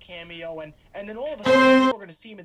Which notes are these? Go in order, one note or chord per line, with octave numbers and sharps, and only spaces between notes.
C4 C5